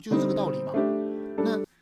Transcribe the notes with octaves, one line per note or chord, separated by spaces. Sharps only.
D3 G3 C4 D#4
A3 D4 G4
G3 D4 A4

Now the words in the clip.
就是这个道理嘛。那